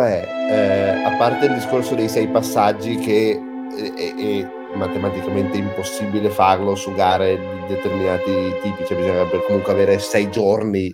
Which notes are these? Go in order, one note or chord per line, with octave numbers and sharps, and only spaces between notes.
C4 E4 A4 E5
G#5
F#5
E5
C5
A4
C4 F#4 A4
C5
C#5
C#4 G#4 C5
C5
C5
C5
D#4 F#4 A4
C5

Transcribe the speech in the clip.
è, eh, a parte il discorso dei sei passaggi, che è, è, matematicamente impossibile farlo su gare di determinati tipi, cioè bisognerebbe comunque avere sei giorni,